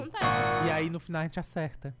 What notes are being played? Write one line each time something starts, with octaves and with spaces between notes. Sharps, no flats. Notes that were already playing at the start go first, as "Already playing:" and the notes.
G#1 A#2 F#5 C#6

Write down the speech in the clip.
acontece. E aí no final a gente acerta.